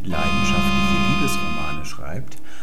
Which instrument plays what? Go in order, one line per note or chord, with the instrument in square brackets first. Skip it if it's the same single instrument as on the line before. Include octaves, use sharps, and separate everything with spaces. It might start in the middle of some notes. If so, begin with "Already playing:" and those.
[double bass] C#2 G3 [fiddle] F4 D#6